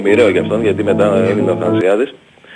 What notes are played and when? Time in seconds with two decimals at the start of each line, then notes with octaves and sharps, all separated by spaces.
0.08 G2 D#4
0.34 E3 A3 C#4
0.60 G2
0.87 E3 A3 C#4
1.13 A2
1.39 F3 A#3 C#4
1.65 A2 E4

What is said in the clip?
μοιραίο για αυτόν γιατί μετά έμεινε ο Αθανασιάδης